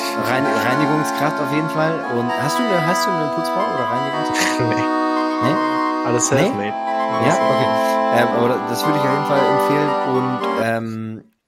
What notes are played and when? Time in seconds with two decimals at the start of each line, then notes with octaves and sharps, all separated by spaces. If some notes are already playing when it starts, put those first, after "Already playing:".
Already playing: A3 C#4 F4
0.45 G5
0.58 F#5
0.71 F#5
0.85 G5
2.03 B3 E4 G#5
2.29 A#5
2.55 B5
3.59 C6
3.77 B5
3.95 B5
4.11 B3 D#4 F#4
5.16 C6
5.30 C#6
5.42 C6
5.55 C6
6.21 A3 C4 E4
6.87 B5
6.99 C6
7.13 C#6
7.26 C6
7.33 B5
7.40 C6
8.31 G3 B3 D4
8.83 C6
9.09 C6
9.36 B5
9.87 A#5
10.01 B5
10.14 C#6
10.40 G3 A#3 C#4 C6